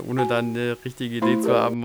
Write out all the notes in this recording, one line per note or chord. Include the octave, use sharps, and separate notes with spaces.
F#4 G#5
A3 E4 C5 B5 C6
G4 A#4 D5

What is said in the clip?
ohne da eine richtige Idee zu haben